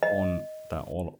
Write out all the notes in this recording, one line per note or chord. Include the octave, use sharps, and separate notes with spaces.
D#5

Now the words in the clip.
on tai ol,